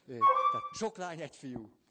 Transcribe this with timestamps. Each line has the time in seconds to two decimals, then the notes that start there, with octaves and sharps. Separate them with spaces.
0.22 C#6
0.28 C5
0.33 D6